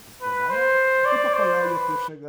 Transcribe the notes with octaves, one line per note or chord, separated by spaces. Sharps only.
B4
C5
D5
C5
B4